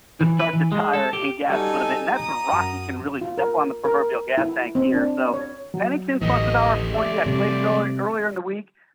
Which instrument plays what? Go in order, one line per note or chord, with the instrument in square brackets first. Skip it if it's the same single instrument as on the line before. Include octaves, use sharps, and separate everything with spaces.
[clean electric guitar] E3
B4
E3
G#3
A4
G4
[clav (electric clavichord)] G3 F#4 C#5 [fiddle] D#4 G#5 [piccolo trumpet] A4
[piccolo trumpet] A#5 [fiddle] D#6
[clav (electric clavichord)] F#2
[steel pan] F4
A#4
A#4
E4
C4
D4
C#5
[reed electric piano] F#3
[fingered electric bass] D1 A1 E3 [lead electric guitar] A3 G4 [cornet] D#5
[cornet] D5 [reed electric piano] E5
[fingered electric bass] C3 G3 [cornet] D5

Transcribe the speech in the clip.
to start to tire and gas a little bit, and that's where Rocky can really step on the proverbial gas tank here. So Pennington plus a dollar forty. I played it earlier, in the week.